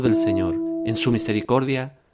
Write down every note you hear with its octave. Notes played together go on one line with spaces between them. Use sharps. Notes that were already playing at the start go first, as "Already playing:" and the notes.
E4